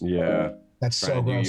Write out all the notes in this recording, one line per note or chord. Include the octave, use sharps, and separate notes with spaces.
C#5
F3 G#3 C4 D#4 C5 D#5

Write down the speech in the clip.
yeah. That's so Trying to do gross.